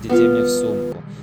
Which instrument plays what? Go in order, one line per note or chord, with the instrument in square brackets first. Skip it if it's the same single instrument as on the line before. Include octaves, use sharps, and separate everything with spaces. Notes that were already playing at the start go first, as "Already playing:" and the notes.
[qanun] B3 F4